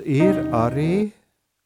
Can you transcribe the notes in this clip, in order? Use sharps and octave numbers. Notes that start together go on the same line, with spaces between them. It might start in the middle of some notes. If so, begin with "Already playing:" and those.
E2 C3 D#3 G3 D#4
E3 B3 F#4 A4 C5